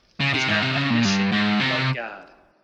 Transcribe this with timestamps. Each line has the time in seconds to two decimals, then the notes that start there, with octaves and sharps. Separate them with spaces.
0.20 C#3
0.34 C3
0.48 G#2
0.62 C3
0.76 C#3
0.90 A#2
1.05 G2
1.32 G#2
1.61 C3